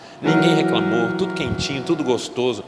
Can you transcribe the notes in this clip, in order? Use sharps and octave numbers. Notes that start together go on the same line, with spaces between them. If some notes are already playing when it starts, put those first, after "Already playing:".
E3 F#3 A#4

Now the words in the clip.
Ninguém reclamou, tudo quentinho, tudo gostoso.